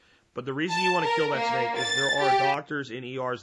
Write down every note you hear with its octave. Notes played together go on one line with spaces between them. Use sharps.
A5
A#4
A#3
A6
G4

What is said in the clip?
But the reason you want to kill that snake is there are doctors in ERs